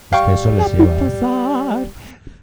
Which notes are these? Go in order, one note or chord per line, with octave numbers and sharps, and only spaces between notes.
G3 F5 G5 C#6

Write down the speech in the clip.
Es que eso les iba. Llega